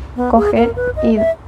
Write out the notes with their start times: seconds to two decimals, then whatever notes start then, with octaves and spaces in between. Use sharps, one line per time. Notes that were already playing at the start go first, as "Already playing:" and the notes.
0.16 B3
0.36 G#4
0.57 A#4
0.76 B4
0.96 D#5
1.16 E5